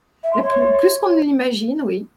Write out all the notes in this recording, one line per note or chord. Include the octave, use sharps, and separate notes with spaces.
E5
C6
C#5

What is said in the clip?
Plus, plus qu'on ne l'imagine, oui.